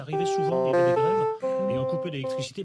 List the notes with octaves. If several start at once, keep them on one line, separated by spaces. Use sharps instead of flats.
G4
C3
F3
A4
C4
C4